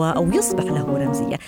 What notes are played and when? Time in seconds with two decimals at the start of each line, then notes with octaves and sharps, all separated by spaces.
0.13 C4
0.31 A#3
0.50 F#3
0.69 D3
0.88 C#4
1.06 A#3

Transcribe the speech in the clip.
أو يصبح له رمزية.